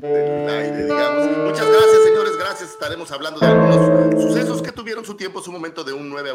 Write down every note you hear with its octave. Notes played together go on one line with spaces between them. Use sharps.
D3
D4
D#3
A4
E3 A3 D#4 C5 C#5